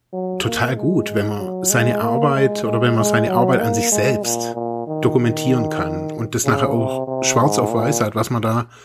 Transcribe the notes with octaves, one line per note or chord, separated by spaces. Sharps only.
F#3
A#3
G#3
F#3
G#3
A#3
G#3
G#3
G#3
F#3
A#3
G#3
A#2
A#2
D#3
D#3
C#3
C3
C3
G#2
A#2